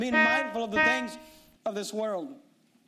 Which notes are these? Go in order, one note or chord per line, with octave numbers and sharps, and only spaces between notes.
D#4
D#4